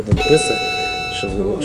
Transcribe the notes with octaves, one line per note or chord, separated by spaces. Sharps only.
F#5 E6